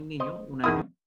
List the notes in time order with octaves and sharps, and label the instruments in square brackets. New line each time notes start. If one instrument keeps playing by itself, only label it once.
[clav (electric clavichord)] C5 D#5
[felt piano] E2 D#4 D#6 [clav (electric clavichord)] D#3 A#3 E4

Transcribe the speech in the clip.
niño, un año.